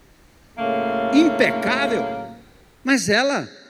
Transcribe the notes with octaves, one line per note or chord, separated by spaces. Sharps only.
A2 C#3 F#3 A3 A#3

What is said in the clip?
impecável, mas ela